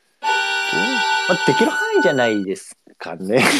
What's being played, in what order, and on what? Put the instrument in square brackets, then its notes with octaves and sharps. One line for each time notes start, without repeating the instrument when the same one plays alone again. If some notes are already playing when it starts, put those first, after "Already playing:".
[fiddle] G4 A#4 [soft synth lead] A5 [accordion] F#6